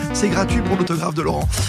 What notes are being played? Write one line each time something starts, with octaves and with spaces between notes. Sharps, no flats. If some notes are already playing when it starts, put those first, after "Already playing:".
Already playing: D4
B3
A#3
F3
F#3